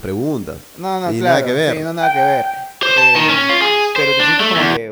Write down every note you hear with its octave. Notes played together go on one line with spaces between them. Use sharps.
G5
C5
A5
D#3
C#4
F4
G#4
C5
D4
A3
E2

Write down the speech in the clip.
preguntas. No, no, y claro. nada que ver. Sí, no, nada que ver. Eh, pero te sientes como que...